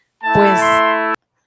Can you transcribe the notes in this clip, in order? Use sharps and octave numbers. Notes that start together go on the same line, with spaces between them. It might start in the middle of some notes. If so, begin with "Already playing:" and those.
A3 E4 A5
C6